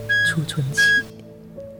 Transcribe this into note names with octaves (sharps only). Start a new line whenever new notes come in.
G#6
G#6